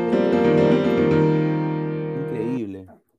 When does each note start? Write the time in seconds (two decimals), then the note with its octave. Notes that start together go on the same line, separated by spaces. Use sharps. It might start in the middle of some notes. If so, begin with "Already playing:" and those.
Already playing: F3 A#3
0.12 G3 C4
0.32 F3 A#3
0.44 D#3 G3
0.58 G3 C4
0.71 G3 C4
0.84 F3 A#3
0.97 D#3 G3
1.11 D#3